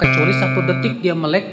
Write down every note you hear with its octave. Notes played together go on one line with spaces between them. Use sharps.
C3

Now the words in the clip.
kecuali satu detik dia melek